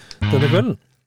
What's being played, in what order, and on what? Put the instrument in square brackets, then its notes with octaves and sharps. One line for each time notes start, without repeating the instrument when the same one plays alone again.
[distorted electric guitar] G#2
A#2